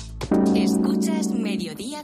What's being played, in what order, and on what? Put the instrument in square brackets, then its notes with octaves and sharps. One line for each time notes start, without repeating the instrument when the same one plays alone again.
[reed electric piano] G3 A3 C#4 D#4 F#4